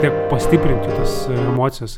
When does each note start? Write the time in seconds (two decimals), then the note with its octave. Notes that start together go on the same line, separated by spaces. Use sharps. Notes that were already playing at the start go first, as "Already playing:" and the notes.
Already playing: G2 D#3 G3 C4 F4
0.41 G2 D#3 G3 C4 F4
0.88 C#3 G3 C#4
1.36 C#3 G3 C#4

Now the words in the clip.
tiek pastiprinti jų tas emocijas